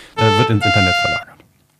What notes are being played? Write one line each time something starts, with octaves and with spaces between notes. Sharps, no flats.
A4
F5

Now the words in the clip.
äh, wird ins Internet verlagert.